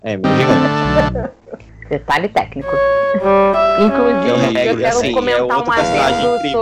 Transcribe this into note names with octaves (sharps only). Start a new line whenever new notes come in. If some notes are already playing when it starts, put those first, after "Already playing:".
D#3 G3 C4
D3 A3
B1
C#5
G3
E5
C#4
E2 F5